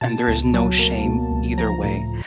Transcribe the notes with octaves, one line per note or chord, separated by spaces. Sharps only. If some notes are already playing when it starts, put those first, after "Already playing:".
B2 A5
C#2
F#3
A#3
B2
C#2
F3 A#5
A2